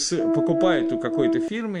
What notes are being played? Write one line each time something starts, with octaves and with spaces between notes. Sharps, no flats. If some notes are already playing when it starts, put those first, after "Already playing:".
E4
E4
E4